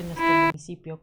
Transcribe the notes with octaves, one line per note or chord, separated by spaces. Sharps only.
E4